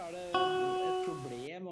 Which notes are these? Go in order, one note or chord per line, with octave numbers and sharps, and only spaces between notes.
F#4